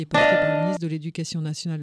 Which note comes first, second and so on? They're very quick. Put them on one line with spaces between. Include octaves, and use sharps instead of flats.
D4 D#5 F5